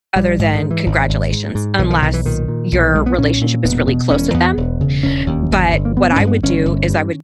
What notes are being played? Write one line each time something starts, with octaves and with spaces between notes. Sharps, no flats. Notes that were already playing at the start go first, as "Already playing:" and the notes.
A#1 G3
G#2 G#3
D#3
G#2
E3
G#1
G#1
G#2
G#2
B1 E3
D#3
B1 D#3
E3
A#2 D#3
A#2
B1
E3
B1 G#3
B3
A#2 C#4
A#2
E1 B3
B2
E1 C#4
E2 B3
E1
C#3
E1 C#4
D#2
G1
G1
A#3
G2 B3
C#4
G2
B3
G1 C#4
G1
G2